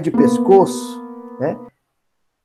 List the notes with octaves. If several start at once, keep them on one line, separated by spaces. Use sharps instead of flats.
A#3 B3